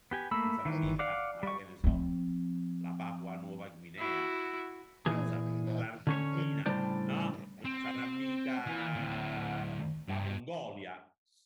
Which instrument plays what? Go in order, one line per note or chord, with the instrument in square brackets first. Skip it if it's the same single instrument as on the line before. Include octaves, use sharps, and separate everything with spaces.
[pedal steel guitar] B3 G4 G#5
[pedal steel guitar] A3 A#3 [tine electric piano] B5 E6
[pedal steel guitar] D#3 E3
[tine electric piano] G1
[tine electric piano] D5 [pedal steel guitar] F5 F#5 D6
[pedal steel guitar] G3 C#6
[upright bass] F3 C4
[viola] E4 F#4
[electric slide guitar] A#2 E3 G#4
D3 C#4 C#5
A2 C#3 G3 D4 C5 D5
[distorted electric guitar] C4
E3
D2 A2
G2